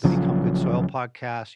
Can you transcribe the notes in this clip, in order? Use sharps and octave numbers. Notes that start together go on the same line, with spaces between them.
A#1 C#3 F3 F#3